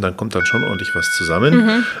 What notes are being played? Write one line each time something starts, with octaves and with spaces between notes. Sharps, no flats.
F#6 C#7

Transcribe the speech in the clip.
dann kommt dann schon ordentlich was zusammen. Mhm.